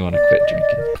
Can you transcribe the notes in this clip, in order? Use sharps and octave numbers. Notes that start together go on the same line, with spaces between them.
D5
D5
D#5
D5
A#4